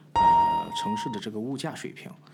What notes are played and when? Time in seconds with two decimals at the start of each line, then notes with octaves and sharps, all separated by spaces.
0.16 A#5